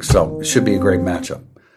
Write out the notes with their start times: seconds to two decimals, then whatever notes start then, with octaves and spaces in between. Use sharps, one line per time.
0.16 D#3
0.52 C4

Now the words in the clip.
So it should be a great matchup.